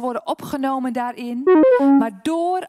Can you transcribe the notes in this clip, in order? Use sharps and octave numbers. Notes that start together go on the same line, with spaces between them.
F#4
D#4
C5
B4
C#4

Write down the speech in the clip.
worden opgenomen daarin. Maar door